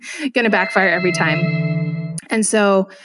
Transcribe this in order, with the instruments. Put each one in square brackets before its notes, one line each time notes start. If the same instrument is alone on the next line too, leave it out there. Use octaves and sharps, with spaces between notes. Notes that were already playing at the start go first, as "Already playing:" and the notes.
[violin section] E5 C7
[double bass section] D3 E3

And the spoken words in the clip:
going to backfire every time and so